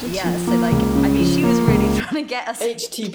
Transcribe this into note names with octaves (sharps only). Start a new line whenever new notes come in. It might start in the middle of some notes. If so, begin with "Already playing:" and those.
F3
A#3
C#2
C#3
F3
A#3
C#2